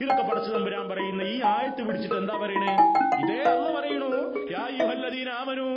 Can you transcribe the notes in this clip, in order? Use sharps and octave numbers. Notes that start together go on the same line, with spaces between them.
C#5 G5
A#4
A#4
A#4
F4
C#5
F4 G#5
C#4
C#5
A#4
F4
F4
G5
E4 G#5
G5
C#4
F#5
E4
B4 F5
E4
G#4
B4
G#4
C#4
E4 E5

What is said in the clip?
ഇതൊക്കെ പഠിച്ചു തമ്പുരാൻ പറയുന്ന ഈ ആയത്ത് പിടിച്ചിട്ട് എന്താ പറയണേ? ഇതേ അല്ല പറയണു. യായുഹല്ലദീൻ